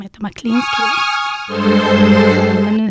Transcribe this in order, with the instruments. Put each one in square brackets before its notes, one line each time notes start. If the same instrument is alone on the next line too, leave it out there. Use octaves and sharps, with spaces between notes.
[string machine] G#5 C#6 D#6 F6
G2 G#3 A4 C5 C6